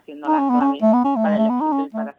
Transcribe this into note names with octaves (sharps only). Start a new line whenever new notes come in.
D#4
C#4
B3
C#4
A3
B3
C#4
A3
G#3
A3
B3
D#4
C#4
A3